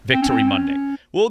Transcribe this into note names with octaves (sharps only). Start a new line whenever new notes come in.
C4
C#4
C4
C#4